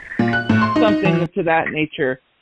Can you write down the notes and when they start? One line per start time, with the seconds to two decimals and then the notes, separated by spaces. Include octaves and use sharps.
0.19 A#2
0.33 F#6
0.49 A2
0.62 C6
0.76 D#4
0.88 D#4
1.05 E3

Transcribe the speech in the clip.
something to that nature.